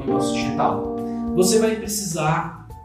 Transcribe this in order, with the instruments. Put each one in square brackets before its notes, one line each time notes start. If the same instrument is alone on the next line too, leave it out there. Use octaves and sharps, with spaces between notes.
[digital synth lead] A#3 [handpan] D4 G4